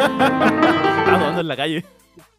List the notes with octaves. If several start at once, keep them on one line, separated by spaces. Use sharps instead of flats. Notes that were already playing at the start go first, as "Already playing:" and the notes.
Already playing: A3 C4
D#3 C4
D#4
A3
D#4
E4
D#3
G4
A4
F#3 G4